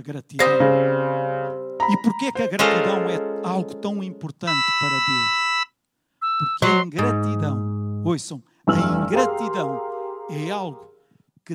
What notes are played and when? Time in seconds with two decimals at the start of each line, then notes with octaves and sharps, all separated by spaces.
0.39 G3 C4 C5 D#6 A#6 C7
0.60 C#3
1.80 A#5 B5
2.35 C5
2.59 G#3 C#4 F4 A4 A#4 C5
4.47 B5 E6
6.22 E6
6.62 F#3 C6
6.99 G#2
8.67 F1 G2 E3 E6 F6 F#7
9.13 G4 G#4 A#4 F5 C6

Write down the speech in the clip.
gratidão. E por que que a gratidão é algo tão importante para Deus? Porque a ingratidão, ouçam, a ingratidão é algo que